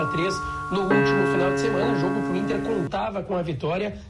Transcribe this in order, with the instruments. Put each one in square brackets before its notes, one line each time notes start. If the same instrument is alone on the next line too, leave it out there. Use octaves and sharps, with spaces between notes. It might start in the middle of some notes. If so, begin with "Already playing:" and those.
Already playing: [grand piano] D3 [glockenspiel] C#6 F6
[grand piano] C#3 [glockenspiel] G6 B6 E7
[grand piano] C#3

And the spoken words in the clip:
a 3 no último final de semana, jogo que o Inter contava com a vitória